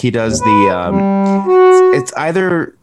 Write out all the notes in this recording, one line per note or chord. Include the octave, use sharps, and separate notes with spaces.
D#2
B4
G3
F#4